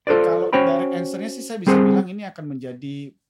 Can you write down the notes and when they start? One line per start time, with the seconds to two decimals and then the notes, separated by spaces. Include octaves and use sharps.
0.07 F4 A4 B4 C5 D5
0.53 C#4 F#4 C5 C#5 G5 B5
1.67 G3 C4 G#4 C5 F#5